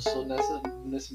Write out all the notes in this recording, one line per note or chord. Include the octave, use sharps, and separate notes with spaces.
G#3 A4 E5
G#4 A4 G#5
F#4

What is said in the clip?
sou nessa, nesse